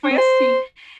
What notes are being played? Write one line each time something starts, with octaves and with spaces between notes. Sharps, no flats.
D4
C4
C5